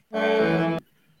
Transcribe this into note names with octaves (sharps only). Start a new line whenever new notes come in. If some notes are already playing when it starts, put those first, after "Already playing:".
A3
E3
E3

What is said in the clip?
Um,